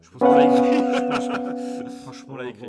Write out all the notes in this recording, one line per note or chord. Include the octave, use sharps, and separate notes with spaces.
B3 C#4 B4 F5 F#5